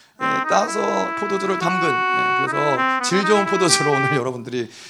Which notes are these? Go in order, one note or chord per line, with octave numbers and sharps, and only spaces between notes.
C4
D#4
D#4
E4
E4
F#4
D#4
E4
C4
B3
C4
D#4
E4
E4
G4
G4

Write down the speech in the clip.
예, 따서 포도주를 담근 예, 그래서 질 좋은 포도주로 오늘 여러분들이